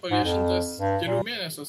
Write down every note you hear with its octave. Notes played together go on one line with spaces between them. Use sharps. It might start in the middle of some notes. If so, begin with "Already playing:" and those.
G#2
F2
G2
A#2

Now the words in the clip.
paviešintas kelių mėnesių